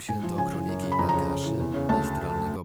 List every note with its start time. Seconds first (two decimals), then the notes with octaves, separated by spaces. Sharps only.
0.08 G#2 G#5
0.23 F3
0.38 C#3 G#5
0.53 E3
0.69 F#2
0.83 C#3
0.92 B5
0.99 F2 A#5
1.09 C#3 A#5
1.29 C#3
1.44 E3
1.59 E2
1.74 C#3
1.89 D2 A5